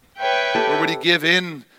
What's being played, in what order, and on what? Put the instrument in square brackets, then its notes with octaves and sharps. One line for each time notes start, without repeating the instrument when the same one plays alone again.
[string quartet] B4 C#5 E5 [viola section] G5
[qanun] G4 A4